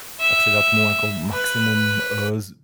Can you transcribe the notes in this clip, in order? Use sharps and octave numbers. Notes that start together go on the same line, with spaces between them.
E5
B4